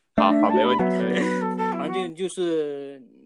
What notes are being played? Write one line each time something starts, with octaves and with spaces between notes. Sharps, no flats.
A3 D4 D5
E5
A5
B5
F#3 B3 E5
D5
B4
A4
A4
E4
F#4